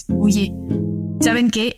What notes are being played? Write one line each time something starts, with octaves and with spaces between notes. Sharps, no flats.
F2 C3 F3 G#3
G#2 E3 G#3
D#4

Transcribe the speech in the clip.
oye, ¿saben qué?